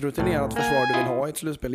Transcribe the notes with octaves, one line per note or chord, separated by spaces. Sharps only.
C2 A2
A#3 F#5 G#5 A#5
E4 F4 D#5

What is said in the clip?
rutinerat försvar du vill ha i ett slutspel?